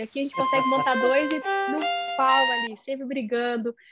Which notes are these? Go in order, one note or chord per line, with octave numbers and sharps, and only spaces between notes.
C6
C5
G4
F5
A#5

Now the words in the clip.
Aqui a gente consegue montar dois e no pau ali, sempre brigando,